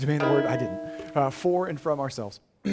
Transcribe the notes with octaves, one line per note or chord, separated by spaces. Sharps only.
D#3 E4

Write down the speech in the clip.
demand the word, I didn't, uh, for and from ourselves.